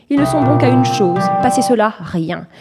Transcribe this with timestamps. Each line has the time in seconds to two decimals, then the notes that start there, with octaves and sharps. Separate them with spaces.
0.17 C2
0.42 A#2
0.66 C4
0.90 C4
1.16 G3
1.40 C4